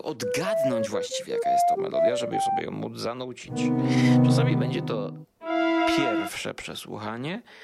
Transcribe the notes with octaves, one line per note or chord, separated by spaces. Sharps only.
B4
E5
C#5
B4
C5
A#4
F5
G4
E5
D5
G5
C3 D#3 B3
E4 F5